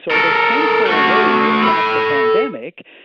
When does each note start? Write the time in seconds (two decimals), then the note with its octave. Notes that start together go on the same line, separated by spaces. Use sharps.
0.11 A4 A#4
0.86 A3 F#4
1.63 A4 B5